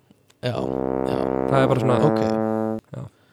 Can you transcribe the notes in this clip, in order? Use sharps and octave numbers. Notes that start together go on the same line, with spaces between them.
C2
A2